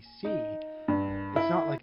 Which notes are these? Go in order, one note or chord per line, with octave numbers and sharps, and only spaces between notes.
D#4
G2
E4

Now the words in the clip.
see. It's not like